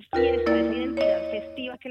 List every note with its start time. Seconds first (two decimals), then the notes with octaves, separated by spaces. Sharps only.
0.13 D#2 F4 A#4 B4
0.46 A#3 E4 D5 A6
0.97 C#5 D#5